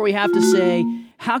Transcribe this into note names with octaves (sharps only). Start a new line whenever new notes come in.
F4
A3
F#4
F4
A#3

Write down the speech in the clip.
we have to say, how